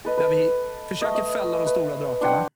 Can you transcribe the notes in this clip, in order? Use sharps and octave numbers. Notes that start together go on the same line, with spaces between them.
A4 B4 D#5
B4
A3 D#5
D#5
B4
D4 C5 F#5 G5